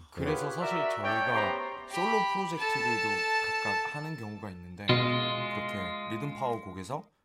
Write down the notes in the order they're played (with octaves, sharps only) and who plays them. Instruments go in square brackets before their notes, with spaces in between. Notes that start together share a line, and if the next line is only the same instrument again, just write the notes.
[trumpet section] F4 G4 G#4 B4 C#5 F#5
F#4 A#4 D5 E5
A3 C#4 C#5 D5 G5
B3 G4 C5 C#5 A#5 C6
[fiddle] G4 B5
A4 A5
[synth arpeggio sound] B2 [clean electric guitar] G#3 F4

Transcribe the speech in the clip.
그래서 사실 저희가 솔로 프로젝트들도 각각 하는 경우가 있는데 그렇게 리듬 파워 곡에서